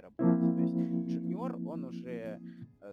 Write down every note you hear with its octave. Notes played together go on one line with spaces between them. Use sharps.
F3 A#3 C4 E4